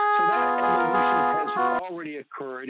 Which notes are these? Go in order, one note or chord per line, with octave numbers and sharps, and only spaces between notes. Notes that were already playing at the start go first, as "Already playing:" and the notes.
Already playing: G#4
B3 F4
G#4
A#4
G#4
G#4
B3 F4 F#4